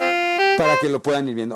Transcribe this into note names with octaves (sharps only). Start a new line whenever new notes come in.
C4 F4
G4
C5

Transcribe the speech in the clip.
para que lo puedan ir viendo.